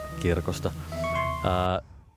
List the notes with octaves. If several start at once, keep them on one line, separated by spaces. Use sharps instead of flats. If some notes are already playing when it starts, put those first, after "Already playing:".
Already playing: C#2 D#5
C#3 E3
E2
C#3 E3
E2
D#3
E2 E5
C#6
C3 E3
C6
D#2
D#3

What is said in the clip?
kirkosta. Ää,